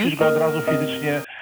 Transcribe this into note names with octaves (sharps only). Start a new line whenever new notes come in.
A#3 A#4 D#5
C3 A#4 D#5